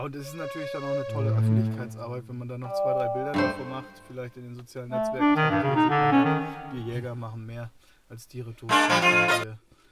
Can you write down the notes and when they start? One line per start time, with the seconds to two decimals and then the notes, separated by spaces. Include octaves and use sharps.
0.15 C#5
1.05 A2
2.64 G3
3.34 G2 A3 C5
4.92 A3
5.20 D4
5.36 D#3
5.50 G2
5.63 C#3
5.75 D#4
5.90 D3
6.12 C#4
6.25 D#3
8.69 G#3 A#3 D4
8.89 F3 G3
9.02 F2 F4
9.28 F4 A#4 D#5